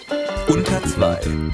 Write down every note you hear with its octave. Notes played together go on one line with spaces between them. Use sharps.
D4
G3
A4
F#4
C#4
D5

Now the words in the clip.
Unter 2.